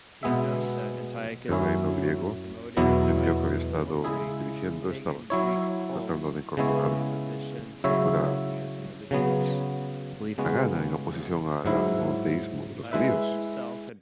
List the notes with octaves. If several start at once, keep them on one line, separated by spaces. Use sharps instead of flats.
B2 G#3 B3 G#4 E5
F#2 F#3 C#4 E4
E2 B2 F#3 B3 E4
C#3 G#3 E4 G#4 E5
F#3 E4 C#5
C#3 G#3 B3 E4 C#5
C#3 F#3 E4 C#5 E5
C#3 F#3 B3
C#3 G#3 B3 F#4
G#2 F#3 E4
G#3 E4 B4 E5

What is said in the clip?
El reino griego que Antíoco había estado dirigiendo estaba tratando de in incorporar cultura pagana en oposición al monoteísmo de los judíos.